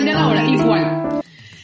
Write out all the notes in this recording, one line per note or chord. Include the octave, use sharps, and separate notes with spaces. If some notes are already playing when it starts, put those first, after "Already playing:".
Already playing: G#3
D#3
E4
D4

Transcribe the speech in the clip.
Depende a la hora, igual.